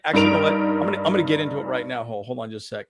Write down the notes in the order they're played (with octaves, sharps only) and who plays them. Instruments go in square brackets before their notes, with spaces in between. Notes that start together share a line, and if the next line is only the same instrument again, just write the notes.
[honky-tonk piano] G2 D#4 A#4 D7 F7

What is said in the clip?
Actually, you know what? I'm gonna I'm gonna get into it right now. Hold hold on just a sec.